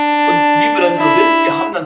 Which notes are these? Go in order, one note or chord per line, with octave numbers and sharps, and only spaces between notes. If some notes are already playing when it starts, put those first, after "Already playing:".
Already playing: D4
E4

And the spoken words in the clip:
Und wie wir dann so sind, wir haben dann